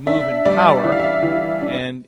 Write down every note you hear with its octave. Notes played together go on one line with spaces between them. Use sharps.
D4 E5
G3 D5
E3 E5
F5
E5
E3
D4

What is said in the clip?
move in power, and